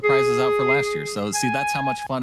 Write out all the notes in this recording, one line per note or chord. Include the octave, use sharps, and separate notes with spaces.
G#4
G#5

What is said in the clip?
prizes out for last year. So, see, that's how much fun